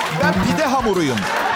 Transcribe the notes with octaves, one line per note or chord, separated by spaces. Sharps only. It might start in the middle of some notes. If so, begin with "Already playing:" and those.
F3
F#3
F3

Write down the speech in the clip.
Ben pide hamuruyum.